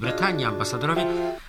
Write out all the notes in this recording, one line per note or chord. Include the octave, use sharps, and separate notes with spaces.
D4 F4 F#4 G#4 D#5
F3 F4 E5 G5